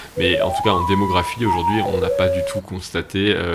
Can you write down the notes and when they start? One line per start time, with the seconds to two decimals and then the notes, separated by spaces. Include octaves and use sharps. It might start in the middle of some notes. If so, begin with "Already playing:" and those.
0.16 B4
0.33 C#5
0.41 E5
0.48 G5
0.56 G#5
0.64 B5
0.72 C#6
0.80 B5
1.46 A#5
1.53 G#5
1.62 A#5
1.70 G#5
1.77 G5
1.86 B4
1.93 A#4
2.01 B4
2.10 C#5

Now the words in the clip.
Mais en tout cas, en démographie, aujourd'hui, on n'a pas du tout constaté